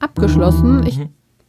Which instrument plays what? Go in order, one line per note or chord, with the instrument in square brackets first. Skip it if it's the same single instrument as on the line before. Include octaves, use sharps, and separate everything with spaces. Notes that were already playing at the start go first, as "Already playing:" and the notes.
[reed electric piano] D#2 [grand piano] E3
[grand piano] D#3
E3
[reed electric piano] D#2